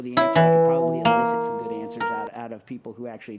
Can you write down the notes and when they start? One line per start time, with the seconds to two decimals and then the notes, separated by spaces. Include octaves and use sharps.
0.17 E4
0.35 E3
1.05 A#3
2.00 A#4